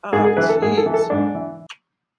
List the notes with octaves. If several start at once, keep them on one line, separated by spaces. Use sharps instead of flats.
G#2 G#4
G#4
E3 B4
A4
G#2 G#4
A4
E3
A4
G#2 D4
E3